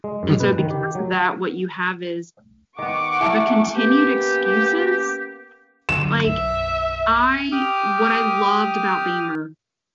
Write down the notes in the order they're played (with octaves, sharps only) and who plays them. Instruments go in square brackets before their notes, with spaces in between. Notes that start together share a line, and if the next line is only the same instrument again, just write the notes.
[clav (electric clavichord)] G#3
F#2
B4
D#3
G4
F#3
[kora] D#3 B3 [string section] F#5 C#6 D6
[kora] E3 A3 A#3
[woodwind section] A#3 B3 C#4 G4
[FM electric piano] F#2 D3 F#3 [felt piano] E7
[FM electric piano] B1 F#2 [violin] E5
[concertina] G4 D6 D#6 F6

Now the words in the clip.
and so Mhm. because of that what you have is the continued excuses like I what I loved about Beamer